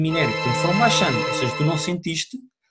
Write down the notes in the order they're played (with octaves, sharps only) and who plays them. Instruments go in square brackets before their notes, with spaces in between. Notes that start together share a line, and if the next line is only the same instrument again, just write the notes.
[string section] D#3 A4 B4 C5 C6 E6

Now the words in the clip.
minério. Portanto, foram baixando, ou seja, tu não sentiste,